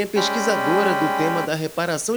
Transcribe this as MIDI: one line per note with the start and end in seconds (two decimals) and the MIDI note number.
0.16 1.44 55
0.16 1.44 56
0.16 1.44 61
0.16 1.44 79
0.16 1.44 83